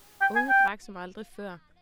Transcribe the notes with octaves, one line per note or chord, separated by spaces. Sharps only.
G5
G#5
G5